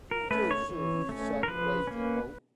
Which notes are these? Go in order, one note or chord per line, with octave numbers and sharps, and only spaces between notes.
A#4
A3 C#4 B4
C#5
E3
A3 C#4
A#4
F3 B4
A#3 C#4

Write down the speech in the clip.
就是与神为敌后，